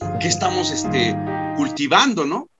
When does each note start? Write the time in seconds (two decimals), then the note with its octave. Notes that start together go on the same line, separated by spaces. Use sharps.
0.01 G2 D3 F3 F4 G#4
0.42 D#4 G4
0.84 G#2 D#3 G3 A#3 F4 G#4
1.26 D#4 G4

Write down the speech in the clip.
que estamos este, cultivando, ¿no?